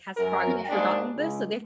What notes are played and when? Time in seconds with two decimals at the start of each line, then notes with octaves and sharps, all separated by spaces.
0.17 F#2 A#4
0.70 G#1 D#2 G#3 D4
1.15 C#2